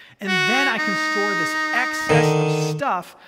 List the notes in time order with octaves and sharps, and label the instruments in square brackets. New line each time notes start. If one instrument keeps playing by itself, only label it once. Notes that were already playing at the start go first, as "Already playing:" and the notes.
[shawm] F#4
D#4
[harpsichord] D3 D#3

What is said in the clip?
and then I can store this excess of stuff.